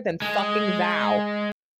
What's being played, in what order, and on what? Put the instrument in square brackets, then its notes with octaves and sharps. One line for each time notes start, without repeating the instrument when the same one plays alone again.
[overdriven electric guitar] G#3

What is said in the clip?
than fucking thou.